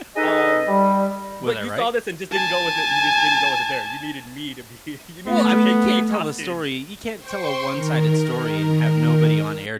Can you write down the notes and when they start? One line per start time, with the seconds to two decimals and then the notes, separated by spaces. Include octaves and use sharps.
0.16 D#4 G#4 A4 B4 D#5
0.68 G3
2.32 G#5 A5
5.27 A3 B3
7.16 C5 G5 C6 C#6
7.72 D#3 A#4